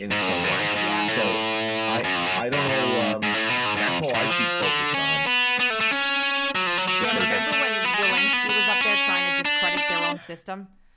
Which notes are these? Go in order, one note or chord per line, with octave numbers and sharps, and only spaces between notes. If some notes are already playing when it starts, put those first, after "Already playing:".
G#2
F#2
F2
F#2
G#2
G#2
A2
F#2
F2
F#2
F#2
A2
G#2
G#2
A2
B2
G#2
G#2
F2
A2
F3
D3
C#4
B3
B3
A3
A3
C#4
F#3
F3
F#3
F#3
A3
A3
A3
B3
G#3
A3
B3
C#4
B3
B3
C#4
D4
D4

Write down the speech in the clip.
in some way. Yeah. So i i don't know um that's all i keep focused on. Yeah remember when walensky was up there trying to discredit their own system?